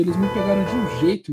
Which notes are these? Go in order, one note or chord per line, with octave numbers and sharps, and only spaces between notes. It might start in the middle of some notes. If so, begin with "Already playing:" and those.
E2 B2 A3
B4
D5
B4
E2 B2 A3 B4
B4